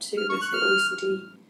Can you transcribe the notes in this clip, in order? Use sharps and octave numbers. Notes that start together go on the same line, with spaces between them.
F6
C#6
F#6
F6